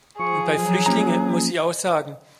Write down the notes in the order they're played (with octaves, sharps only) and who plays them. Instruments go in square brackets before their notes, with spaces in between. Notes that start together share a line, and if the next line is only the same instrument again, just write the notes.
[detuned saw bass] F3 [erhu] G#4 [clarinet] C#6
[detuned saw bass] F3 [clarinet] F#3
[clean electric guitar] A#3 C#4 A#5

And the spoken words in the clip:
Und bei Flüchtlingen muss ich auch sagen,